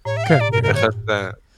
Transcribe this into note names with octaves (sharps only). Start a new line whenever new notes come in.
A2 C#5
E5
G5
F5
A2 D5
G2 A#4
A#4
A2
C#5